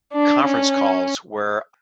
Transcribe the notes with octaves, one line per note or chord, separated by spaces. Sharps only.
D4
C#4